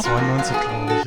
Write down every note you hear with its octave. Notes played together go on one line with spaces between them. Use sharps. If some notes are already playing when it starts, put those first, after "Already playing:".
A#3 F4 F#4
F3 A#3
G#2 F#3 F5
B3 G#4
D4
F#4 A4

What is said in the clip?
92 glaube ich.